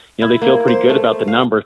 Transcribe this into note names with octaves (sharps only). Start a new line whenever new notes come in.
E4
A#3
C5
A3
F5